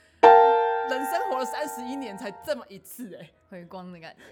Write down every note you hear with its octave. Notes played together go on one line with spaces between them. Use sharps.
A#4 F5 G5 A5